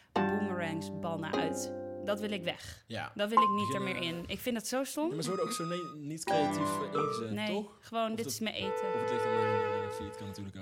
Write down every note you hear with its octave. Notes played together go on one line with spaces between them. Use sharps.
G2 F4 F#4 F#5 A5
C4 C#4 F4 G#4
C6
D#6
G2 E3 D4 F4 D5 G5
C6
A4 A#4 D6
A4 B4